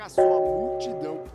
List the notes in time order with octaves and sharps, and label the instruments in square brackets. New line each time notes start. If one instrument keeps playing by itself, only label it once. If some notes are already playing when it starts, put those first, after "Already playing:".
[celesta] F#4 C#5 D#5 G5